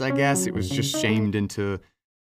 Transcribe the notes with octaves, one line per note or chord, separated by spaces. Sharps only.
C#4
F#3
F#2
C#3
D#4
A3